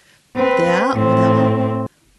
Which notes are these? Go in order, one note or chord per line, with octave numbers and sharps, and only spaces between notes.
C4 B4
A2 C4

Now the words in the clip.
det, og vi hava